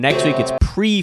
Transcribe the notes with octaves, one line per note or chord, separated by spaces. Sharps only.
C3 F#3 A3 C4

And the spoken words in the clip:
next week. It's pre